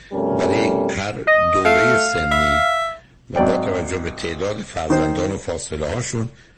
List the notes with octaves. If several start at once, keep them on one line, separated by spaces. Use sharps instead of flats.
F2 B2 G3 A3 C#4 A#4
D#5
A3 F5
E5
G#1 F#3 D5 G5
D#3 C5